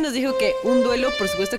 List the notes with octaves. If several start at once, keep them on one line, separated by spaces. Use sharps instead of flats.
C5
C5
D5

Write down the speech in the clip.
nos dijo que un duelo, por supuesto